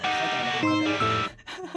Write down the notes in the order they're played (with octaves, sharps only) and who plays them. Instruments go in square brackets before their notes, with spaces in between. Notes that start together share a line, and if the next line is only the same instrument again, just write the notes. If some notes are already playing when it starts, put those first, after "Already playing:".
[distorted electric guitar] G3 D#4 [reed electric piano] F#5 D6
[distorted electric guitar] A#3 F#4
[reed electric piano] G#2 C6 E6 [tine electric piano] D#4 [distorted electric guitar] C5
[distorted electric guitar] G#2 G3 [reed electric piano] G#4 D5
[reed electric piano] F2 A2 A3 [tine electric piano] E6